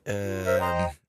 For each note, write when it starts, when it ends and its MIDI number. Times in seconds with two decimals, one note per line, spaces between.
0.24 0.45 65
0.46 0.56 70
0.46 0.59 72
0.46 0.56 76
0.61 0.85 72
0.61 0.85 75
0.61 0.84 79
0.61 0.85 82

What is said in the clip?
ehm,